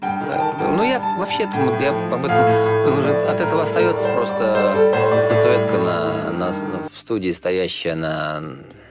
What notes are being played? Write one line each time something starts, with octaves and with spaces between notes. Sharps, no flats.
G2 G5
D#3
G5
D#3 A5
G2 G5
G3 A5
G2
A5
G3
A5
G2
A2 G5
A2
F3
F3
A2 F5
A2
A2
F3
A2 D5
G3
A2 A#4
G3
A4
A2 A#4
G3 D5
C5
G3
D5
G3
G3 C5
G3 A4
A2 C5
A2 D5
A2 D5
G3
A2
A2
G2
D#3
G2
D#3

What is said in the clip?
Да, это было. Ну, я вообще этому, я об этом... Уже от этого остается просто статуэтка на, на, в студии, стоящая на,